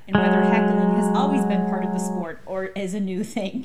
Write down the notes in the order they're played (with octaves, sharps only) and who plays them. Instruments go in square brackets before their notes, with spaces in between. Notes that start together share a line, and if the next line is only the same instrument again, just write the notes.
[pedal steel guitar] F#3 G#3